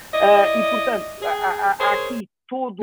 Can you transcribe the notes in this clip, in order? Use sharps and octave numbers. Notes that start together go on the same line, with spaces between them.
E4 D5 D#5
G#4
G#4 A#4 C5 C#5